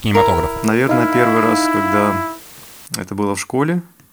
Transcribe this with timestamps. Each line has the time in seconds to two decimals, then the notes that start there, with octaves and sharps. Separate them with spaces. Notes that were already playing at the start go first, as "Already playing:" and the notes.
0.15 E4 A#4
0.89 D#4 E4 F5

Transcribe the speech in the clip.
кинематографа? Наверное, первый раз, когда это было в школе,